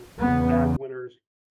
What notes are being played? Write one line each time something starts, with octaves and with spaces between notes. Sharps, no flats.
E2 C#3 B3